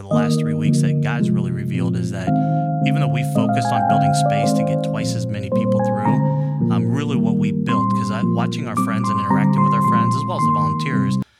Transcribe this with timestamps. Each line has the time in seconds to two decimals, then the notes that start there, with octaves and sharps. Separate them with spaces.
0.11 D#3 A#3 D#5
0.65 D3 F3 A#3
1.19 C3 F3 G#3
1.73 A#2 F3 C4
2.27 D#3 G#3 C4 F5
2.81 D3 G#3 C4
3.35 A#2 G#3 C4 D#5
3.49 F5
3.65 G#5
3.76 G5
3.89 D3 G#3 C4 F5
4.26 D5
4.43 D#3 G#3 C4 C5
4.98 A#2 F3 C4
5.52 A#2 G3 A#3 C5
5.80 G#5
6.05 D3 G#3 C4 A#5
6.60 A#2 F3 A#3
7.14 D#3 G3 A#3
7.68 A#2 G3 C4 C6
8.23 A#2 F3 A#3
8.77 A#2 G3 C4 D6
9.04 C6
9.30 D3 G3 C4 A#5
9.58 C6
9.85 A#2 F3 G#3 C6
10.39 D#3 A#3 C6
10.93 C3 G3 C4